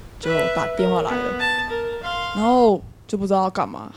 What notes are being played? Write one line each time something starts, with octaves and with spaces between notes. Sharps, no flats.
B4 E5
A#4
B3
A5
A#4
F5 C6